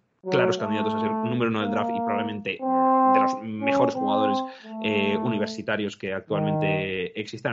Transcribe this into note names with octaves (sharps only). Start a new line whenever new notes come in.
F#3
A3
A#3
C4
C#4
C4
A3
D#3